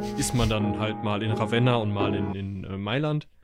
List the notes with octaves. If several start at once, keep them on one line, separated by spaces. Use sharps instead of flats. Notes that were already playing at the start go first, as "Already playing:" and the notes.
Already playing: A#2 G#3
A#2 G#3 D#4
A#2 G#3
D#2 C#3 G#3 E4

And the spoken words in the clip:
ist man dann halt mal in Ravenna und mal in, in äh, Mailand.